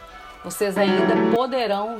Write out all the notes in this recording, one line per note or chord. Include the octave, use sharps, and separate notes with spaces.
G3
F#3
E3
F#3
A3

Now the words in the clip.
vocês ainda poderão